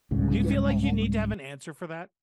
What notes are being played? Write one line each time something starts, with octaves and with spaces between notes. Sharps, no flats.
C2 G#2 C#3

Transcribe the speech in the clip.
We Do you feel like you the... need to have an answer for that?